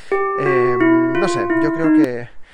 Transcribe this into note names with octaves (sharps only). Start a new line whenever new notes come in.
G4
F#4
E4
F4
E4
D#4